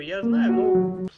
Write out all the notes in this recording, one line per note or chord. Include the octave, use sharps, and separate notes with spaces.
A#3
F#4
F#3